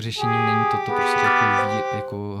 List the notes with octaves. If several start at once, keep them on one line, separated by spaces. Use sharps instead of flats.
G4 G#4
B3 G#4
D6 F6 A6
C5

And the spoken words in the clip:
řešením není to, to prostě jako, ví, jako